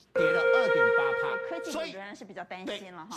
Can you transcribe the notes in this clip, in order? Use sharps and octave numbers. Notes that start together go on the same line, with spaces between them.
A#4 C5